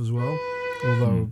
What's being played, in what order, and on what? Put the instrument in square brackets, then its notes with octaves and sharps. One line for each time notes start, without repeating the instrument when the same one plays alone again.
[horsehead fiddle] B4